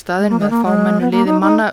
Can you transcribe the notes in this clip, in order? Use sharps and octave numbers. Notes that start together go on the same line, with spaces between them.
G#3
A#3
G#3
A#3
G#3
B3
A#3
D#4
D#4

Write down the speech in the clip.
staðin með fámennu liði manna